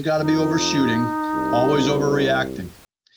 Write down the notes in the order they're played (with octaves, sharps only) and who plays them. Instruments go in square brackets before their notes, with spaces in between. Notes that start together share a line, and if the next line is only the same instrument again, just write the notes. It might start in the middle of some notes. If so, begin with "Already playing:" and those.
[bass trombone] F2 [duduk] D#4
[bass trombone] C2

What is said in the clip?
got to be overshooting, always overreacting.